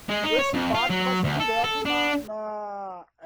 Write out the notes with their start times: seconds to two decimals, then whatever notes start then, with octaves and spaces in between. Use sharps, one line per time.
0.09 G#3
0.24 D#4
0.39 C#5
0.54 F2
0.75 F4
0.90 F#3
1.24 D2
1.40 A4
1.64 A4
1.85 D4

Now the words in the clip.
Esse impacto vai ser direto na, na,